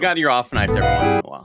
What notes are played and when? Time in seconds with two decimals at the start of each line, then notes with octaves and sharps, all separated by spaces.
0.55 E2 G#2
0.68 B1 G#2 B3 A4
0.81 B4 D#5 F5 F#5
0.99 G2 G3 C4 E4 G#4 G5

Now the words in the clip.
got your off nights every once in a while.